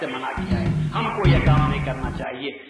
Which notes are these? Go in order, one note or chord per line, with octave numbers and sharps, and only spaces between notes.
F#3
F3
D#3
C#3
C3
C#3
D#3
E3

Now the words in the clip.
سے منع کیا ہے۔ ہم کو یہ کام نہیں کرنا چاہیے۔